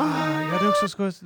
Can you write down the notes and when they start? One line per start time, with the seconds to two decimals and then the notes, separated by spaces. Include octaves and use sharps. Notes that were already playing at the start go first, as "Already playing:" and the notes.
0.12 D#4
0.52 D5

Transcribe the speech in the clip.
Ah, ja, det är också skojigt.